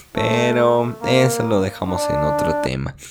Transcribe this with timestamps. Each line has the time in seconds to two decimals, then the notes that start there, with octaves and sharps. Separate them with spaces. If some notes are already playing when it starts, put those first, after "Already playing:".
0.16 A3
1.01 A#3
1.88 D4